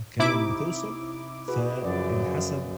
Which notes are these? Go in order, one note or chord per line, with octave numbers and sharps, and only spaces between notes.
C3 D#4 E4 D6
F#4 G#4 B4
F#2 C#3 F3 D5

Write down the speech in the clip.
الكلام بتوصل فالحسد